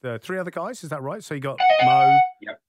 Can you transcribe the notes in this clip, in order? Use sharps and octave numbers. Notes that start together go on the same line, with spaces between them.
F#5
D#5
F#5